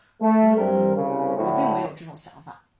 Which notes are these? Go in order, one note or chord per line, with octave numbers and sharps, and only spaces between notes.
A3
G2 G3 C4 A#4
C2 C#3
D2 A2